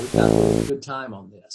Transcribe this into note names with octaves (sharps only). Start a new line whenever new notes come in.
A1